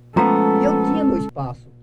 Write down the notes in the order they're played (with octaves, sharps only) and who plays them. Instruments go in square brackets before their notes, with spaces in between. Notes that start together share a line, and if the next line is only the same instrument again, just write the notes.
[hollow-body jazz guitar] F3 A3 B3 [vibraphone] G#3 C#4 [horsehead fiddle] A4 [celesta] A#5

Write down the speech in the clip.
E eu tinha meu espaço.